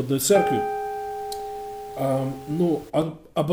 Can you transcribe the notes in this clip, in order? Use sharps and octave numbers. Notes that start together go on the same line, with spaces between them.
G#4 G5